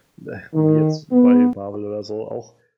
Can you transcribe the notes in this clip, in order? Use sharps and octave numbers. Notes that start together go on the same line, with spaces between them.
D#3
B3